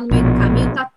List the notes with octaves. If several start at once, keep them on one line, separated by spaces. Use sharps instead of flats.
A#1 B2